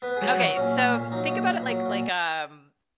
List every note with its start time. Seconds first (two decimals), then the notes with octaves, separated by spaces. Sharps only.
0.02 B3 B4
0.17 F#3 G#4
0.30 F#4
0.39 F#3
0.57 A#2 C#4
0.76 A#2
0.94 A#2
1.12 F#3 D#4
1.30 A#2
1.49 A#2
1.67 F#3
1.86 A#2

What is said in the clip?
okay, so think about it like like um